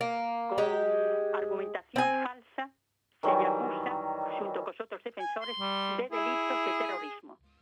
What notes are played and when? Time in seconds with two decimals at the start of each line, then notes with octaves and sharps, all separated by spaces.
0.01 A#3
0.58 G#3 G4
1.96 C4 G#5
3.23 D#3 E3 F#3 G3
5.20 G#5
5.42 C6
5.59 G3
6.12 E4 G#4